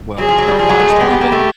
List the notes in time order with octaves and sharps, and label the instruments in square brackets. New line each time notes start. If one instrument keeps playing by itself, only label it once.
[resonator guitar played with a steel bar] F#3 [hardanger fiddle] G#4
[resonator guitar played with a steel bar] F3
F#3
G3
[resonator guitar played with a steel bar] F3 [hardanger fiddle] G#4
[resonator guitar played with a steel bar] F#3
A3
G#3
[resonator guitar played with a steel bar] B3 [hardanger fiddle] G4
[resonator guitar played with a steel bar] B3
A#3
A3